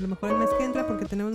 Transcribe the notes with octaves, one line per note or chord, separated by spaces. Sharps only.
B4
D#4 C#5
B4
D#4 D#5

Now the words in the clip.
lo mejor el mes que entra porque tenemos